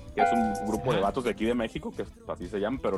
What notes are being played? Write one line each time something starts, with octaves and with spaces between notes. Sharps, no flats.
B4 F5 G5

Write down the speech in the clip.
que es un grupo de vatos de aquí de México, que así se llaman, pero